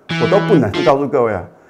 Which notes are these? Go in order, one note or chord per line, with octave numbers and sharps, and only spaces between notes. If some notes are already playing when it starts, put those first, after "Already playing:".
E3
F3